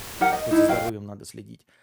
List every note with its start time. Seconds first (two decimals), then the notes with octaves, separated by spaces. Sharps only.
0.21 G4 A#4 F#5
0.32 D#5
0.51 D#4 E4
0.68 F#4 F5 G5